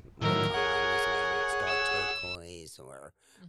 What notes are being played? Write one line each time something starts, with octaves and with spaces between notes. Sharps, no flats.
A2 D#3 F#3 A#4 E5
G#4 C#5 F#5
E6